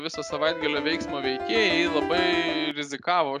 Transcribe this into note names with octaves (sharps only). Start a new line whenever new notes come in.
E5
C5
B4
A4
D4
E4
F4
G4
F4
E4
D4
E4
G4
F4
E4
E4
D4